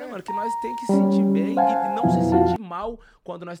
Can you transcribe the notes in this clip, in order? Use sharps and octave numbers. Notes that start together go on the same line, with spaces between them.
A#5
G3 C#4
C5 F5 F#5 G#5 A5
F2 B2 F3 F#3 B3 E4
F4 F#4 F5 A5